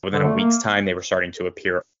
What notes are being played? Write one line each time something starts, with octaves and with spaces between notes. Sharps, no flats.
D3
A3
A#3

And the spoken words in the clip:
Within a week's time, they were starting to appear